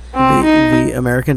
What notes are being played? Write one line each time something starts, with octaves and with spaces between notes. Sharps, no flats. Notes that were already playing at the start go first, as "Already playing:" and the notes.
C4
D#4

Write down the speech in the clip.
The the American